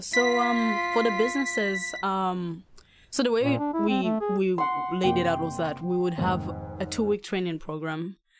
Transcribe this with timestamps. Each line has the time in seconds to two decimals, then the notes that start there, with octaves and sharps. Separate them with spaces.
0.13 F4 B6
3.43 A#2
3.59 D4
3.73 E4
3.89 C4
4.03 A3
4.21 G#4
4.58 F#5 C6
5.03 F#1 C3 A#3 G5
6.18 F1 G#2 D#3